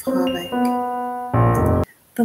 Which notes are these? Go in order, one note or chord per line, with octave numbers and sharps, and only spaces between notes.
C4
F7
B3
A#1
F1